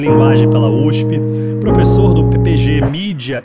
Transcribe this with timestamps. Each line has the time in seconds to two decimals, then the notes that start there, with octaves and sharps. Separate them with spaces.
0.06 A#2 G#3 D#4 A#4
1.67 A#1 A#2 F#3 C#4 G#4